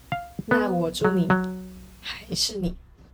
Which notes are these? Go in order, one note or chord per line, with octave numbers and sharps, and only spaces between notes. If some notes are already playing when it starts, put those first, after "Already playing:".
F5
B3
F#3
F#3